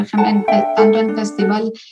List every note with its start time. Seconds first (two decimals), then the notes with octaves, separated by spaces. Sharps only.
0.17 A4 F#5 A5
0.48 D4 E5 G5
0.78 A4
1.08 D4
1.38 F#4 A4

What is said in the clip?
ejemplo, tanto en Festival